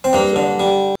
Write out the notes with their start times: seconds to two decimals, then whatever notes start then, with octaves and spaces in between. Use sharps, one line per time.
0.04 C4
0.13 G2 A#3
0.36 D3
0.60 G3